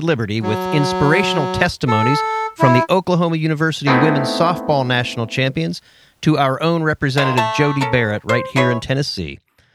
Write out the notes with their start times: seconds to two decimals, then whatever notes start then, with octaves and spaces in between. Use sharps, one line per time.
0.42 F#3
1.88 A4
2.59 E4
3.87 A3 B3 C4 D#4 E4
7.17 C3 D#3 G#3 A#3
7.37 A3 A5
7.81 C#4 A4 A#4
8.29 C5
8.56 E4 G#4 B4 C#5